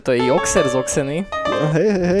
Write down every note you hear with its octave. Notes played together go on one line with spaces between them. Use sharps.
A4
C#5
D5
D#5
D5
C5